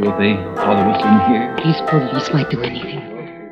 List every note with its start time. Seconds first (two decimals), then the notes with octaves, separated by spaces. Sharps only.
0.06 E3
0.56 C3 E3 A#3 G#4
0.77 F3 A4
1.01 C4 C5 G5 C#6
1.87 A4 D#5 E5 A5
2.15 D4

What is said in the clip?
Will they follow us in here? These police might do anything.